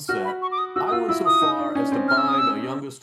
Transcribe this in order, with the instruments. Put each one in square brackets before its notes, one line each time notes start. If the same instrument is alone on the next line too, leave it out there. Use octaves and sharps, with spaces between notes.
[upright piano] F#4 [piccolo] F6
[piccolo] B5
C#6
D6
D#6
[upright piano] F#4 [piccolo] E6
[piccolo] D#6
[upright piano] F4 [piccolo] E6
[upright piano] E4 [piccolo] E6
[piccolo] D#6
[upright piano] D#4
D4
C#4
C4
[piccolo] F6
E6
D#6
E6